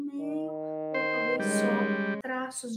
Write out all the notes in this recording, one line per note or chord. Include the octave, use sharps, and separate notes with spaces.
D#3
C5
G3 G#3 C#4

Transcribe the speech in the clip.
meio, ou talvez só traços